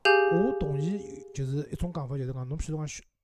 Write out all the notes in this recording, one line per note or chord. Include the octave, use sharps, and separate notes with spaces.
G4 G#4 F5 G#5 G6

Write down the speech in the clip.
我同意就是一种讲法，就是讲侬譬如讲小